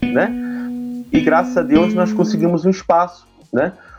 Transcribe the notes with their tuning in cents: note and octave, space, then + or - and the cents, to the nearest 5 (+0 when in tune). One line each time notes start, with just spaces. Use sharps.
B3 -15
B3 +25
A3 -45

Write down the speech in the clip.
né? E graças a Deus nós conseguimos um espaço, né?